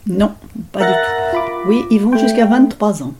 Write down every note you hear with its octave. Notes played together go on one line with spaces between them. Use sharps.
A#4 E5 F#5 F#6 A6 A#6
F4 B5 D6
A3 G5